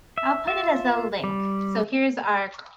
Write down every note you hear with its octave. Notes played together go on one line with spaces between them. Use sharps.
E5
F4 E5
G3